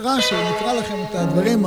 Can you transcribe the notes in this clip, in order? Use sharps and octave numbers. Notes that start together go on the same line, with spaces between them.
B4 D#5
G#3
F3 C#4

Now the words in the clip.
רש"י, נקרא לכם את הדברים